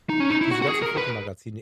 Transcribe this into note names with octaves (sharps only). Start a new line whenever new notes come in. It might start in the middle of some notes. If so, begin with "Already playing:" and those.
D#4
C#4
D#4
E4
F#4
F#4
G#4
A#4
B4